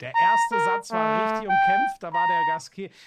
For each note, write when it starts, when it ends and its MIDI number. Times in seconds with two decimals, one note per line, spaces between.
0.15 0.45 82
0.52 0.76 70
0.92 1.39 57
1.49 1.91 79
2.14 2.54 82